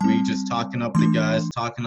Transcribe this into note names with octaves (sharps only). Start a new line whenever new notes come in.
G3 C4 A5
E3 A3 D4 C6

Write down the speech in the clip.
week, just talking up the guys, talking